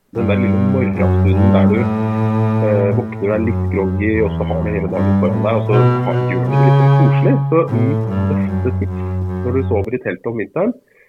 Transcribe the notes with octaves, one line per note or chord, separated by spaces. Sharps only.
G2
F#2
G2
A2
A2
F#2
F#2
E2
G2
A2
B2
B2
C#3
A2
G2
F#2
F#2
F#2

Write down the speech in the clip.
den der lille morgenstunden der du våkner og er litt groggy, og så har du hele dagen foran deg, og så ha, gjør du det litt sånn koselig. Så mitt beste tips når du sover i teltet om vinteren,